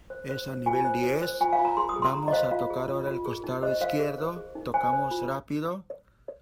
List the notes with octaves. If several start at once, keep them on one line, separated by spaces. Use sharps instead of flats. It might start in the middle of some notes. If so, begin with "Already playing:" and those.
C5
C5
C5
F4 G#5
C5
C5
C5
F4 G#5
F5
F4
A#5
G#4 C6
D#6
G#4
C6
G#4 A#5
D#5
C5 F5
F4 F5
G#4
F4
F4
G#4
D#4
C5 D#5
C5 F5
G#4
C5
G#4
D#4
C5 G#5
C5
F4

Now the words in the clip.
es a nivel 10. Vamos a tocar ahora el costado izquierdo, tocamos rápido